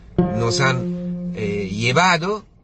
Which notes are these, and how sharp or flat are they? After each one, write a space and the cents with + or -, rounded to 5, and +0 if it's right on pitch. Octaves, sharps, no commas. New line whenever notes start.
F3 +25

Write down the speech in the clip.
Nos han eh, llevado